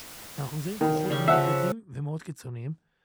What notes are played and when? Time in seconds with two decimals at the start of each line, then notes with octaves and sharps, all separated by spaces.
0.81 D#3
1.10 C#3 G3 C#6
1.28 C#3 F3 E5 F#5